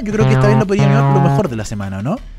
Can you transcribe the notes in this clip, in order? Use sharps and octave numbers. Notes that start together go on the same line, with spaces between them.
C3
C#3